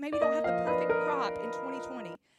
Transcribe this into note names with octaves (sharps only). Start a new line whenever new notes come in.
D5
A#3 D#5
F3 F5
D4 B4
A#4